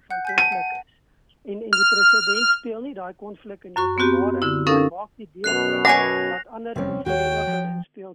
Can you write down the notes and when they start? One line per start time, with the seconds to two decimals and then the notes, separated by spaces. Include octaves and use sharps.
0.11 F#5 F#6 G6
0.25 G#5 G6 B6
0.38 F#5 A5 D#7
0.52 F#5
1.73 F6
3.76 F#2 F#4 C#6
3.98 B3 C4 F#4 G4
4.42 D3 E4
4.67 C#4 D#4 A4 A#4 F5
5.44 F#2 B2 F#6 C7 F7
5.85 C#5 F#5 G#5 D6 A#6
6.76 F1 E2 G3 C4 C#4
7.06 D#2 F#4 C#5 G5
7.47 F3